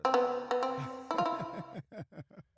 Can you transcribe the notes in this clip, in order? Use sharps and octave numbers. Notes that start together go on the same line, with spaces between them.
C4
B3
B3
C4
E4
F4
E4